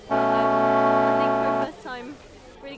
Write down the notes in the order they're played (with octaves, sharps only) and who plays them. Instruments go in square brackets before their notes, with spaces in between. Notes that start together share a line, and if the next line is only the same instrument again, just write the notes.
[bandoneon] B2 A3 C#4